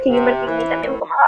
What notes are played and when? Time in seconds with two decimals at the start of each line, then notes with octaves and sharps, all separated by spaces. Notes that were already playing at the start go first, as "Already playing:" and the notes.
Already playing: C5
0.09 C3
0.46 E3
0.83 A2 A#4